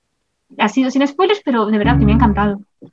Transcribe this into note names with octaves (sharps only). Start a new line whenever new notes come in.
C#2 E3 C#4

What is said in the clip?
Ha sido sin spoilers, pero de verdad que me ha encantado.